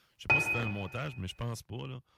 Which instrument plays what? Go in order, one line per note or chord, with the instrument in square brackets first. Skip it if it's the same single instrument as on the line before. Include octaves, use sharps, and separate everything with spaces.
[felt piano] D#7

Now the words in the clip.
je sais pas si c'était un montage, mais je pense pas, là.